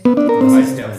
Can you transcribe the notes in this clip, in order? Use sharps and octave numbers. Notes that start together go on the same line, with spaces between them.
B3
D4
A#4
C4